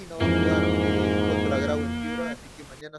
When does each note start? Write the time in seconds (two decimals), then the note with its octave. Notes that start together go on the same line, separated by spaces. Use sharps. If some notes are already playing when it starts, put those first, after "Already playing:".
0.21 F2 G#2 E3 A#3